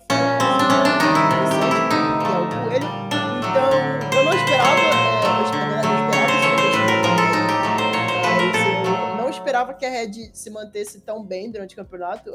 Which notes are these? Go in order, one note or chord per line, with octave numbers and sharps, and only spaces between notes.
A#2 C#4
G3 C4
D4
C3 C#4
D4
D#3 G3 D#4
E4
C3
G4
E3 A3
E4
D3 D#4
F3 A3
A#2
G3
A2 D4
F#3 A3
D3
G3
C5
A#2 B4
C5
F#3 A3 C#5
C5
A#2 C5
F#3 A3
D3
F#3 A3
C#3 C#5
C5
E3 A3 C#5
C5
A2 B4
A#4
F3 G#3 A#4
A4
A2 D#4
G4
F#3 A3
C5
A#2 C#5
C5
F3 A3 B4
A#4
A#2 A4
F#3 A3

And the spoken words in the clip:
fala, parece um trabalho bem interessante, que é o Coelho. Então, eu não esperava, é, eu, na verdade, eu esperava esse começo bom na Red, mas eu não esperava que a Red se mantesse tão bem durante o campeonato.